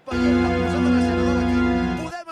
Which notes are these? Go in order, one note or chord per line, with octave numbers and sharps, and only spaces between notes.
B1 F2 B3 F4 F5 G#5